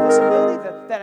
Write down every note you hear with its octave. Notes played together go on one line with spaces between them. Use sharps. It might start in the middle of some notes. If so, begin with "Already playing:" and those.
Already playing: D#3 G#3 C4 D#4
A#4
A#4
G#4